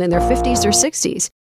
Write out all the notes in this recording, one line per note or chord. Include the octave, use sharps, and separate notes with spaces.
A#1 A#2
F2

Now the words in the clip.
in their 50s or 60s?